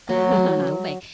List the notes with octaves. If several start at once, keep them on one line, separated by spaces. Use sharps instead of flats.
F#3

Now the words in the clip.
ừ, đúng vậy